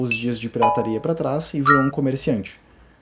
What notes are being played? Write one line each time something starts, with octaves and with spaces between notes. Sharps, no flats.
E7
D5 G#5 B5
D6 E6 F6 A#6